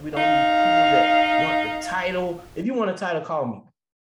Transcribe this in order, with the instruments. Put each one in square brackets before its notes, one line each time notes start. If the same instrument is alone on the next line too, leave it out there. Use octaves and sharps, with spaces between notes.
[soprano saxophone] D#4 [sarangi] F5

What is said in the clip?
We don't need people that want the title. If you want a title, call me.